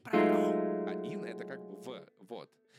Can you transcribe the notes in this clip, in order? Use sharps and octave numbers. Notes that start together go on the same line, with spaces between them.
F#3 G#3 A3 D#4 F4